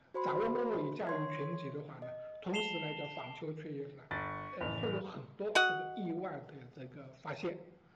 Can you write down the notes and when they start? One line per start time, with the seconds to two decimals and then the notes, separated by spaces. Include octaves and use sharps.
0.14 F#4 C5 B5 C6
1.07 C#5 C6 G#6
2.02 D#5
2.53 A5 C7 E7 F7 G7
4.11 G1 C#6 A6
4.60 F#1 A2 E3 F7
5.55 F#4 D#5 F#5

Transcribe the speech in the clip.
掌握目录以驾驭群集的话呢，同时来讲访求确认呢，呃会有很多这个意外的这个发现，